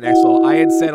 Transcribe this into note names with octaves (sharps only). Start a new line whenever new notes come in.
E4 F#4 D#5 F#5